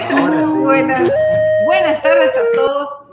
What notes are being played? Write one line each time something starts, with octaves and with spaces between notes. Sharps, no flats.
C#4
D#4
F4
C#5
D#5
C#5
C5
C5
A#4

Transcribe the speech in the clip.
ahora sí. buenas, buenas tardes a todos,